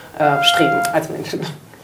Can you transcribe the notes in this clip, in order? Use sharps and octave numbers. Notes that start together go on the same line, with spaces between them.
F5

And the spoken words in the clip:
äh, streben als Menschen.